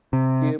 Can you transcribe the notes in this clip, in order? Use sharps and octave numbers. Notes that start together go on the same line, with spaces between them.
C3